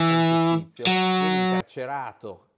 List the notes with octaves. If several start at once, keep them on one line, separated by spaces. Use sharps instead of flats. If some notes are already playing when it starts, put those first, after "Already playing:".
Already playing: E3
F#3